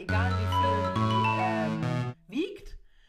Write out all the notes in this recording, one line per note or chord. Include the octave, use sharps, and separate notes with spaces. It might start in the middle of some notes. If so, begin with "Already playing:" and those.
F#2 F#6
E6
B5
C#5
C#5
E6
A2 C#6
B5
A5
F#5
B2